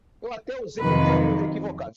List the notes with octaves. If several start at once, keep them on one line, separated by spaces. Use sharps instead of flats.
F2 C3 D#3 F#3 B4